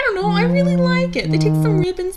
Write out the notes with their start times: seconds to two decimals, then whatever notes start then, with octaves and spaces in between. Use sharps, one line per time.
0.23 F3
1.25 D#3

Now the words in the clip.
don't know. I really like it. They take some ribbons,